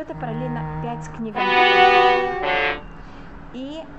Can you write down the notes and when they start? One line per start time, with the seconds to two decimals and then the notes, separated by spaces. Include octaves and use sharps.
0.11 D#3
1.37 B3 F#4 G4
2.42 F2 D3 F#3